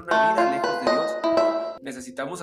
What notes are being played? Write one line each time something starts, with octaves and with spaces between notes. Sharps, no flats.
A3
F4
B4
D#5
E4
E5